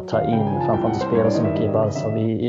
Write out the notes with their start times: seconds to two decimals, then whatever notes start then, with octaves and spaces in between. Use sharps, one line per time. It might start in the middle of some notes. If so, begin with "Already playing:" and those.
Already playing: F#3
0.12 D#2 F5
0.32 C#3 G5
0.47 G#5
0.54 F3
0.60 A5
0.73 C2 G5
0.87 F#5
0.94 C2
1.01 C5
1.14 G2 C#5
1.24 D5
1.35 D#3 D#5
1.44 E5
1.55 G3 D#5
1.69 E5
1.75 C#3
1.83 D#5
1.95 G#1 E5